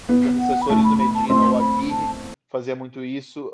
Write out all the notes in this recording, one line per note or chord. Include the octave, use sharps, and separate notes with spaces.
B3
F#5
B5
A3 A5
B5
B5
A5
A3 C4 C6
B5
A5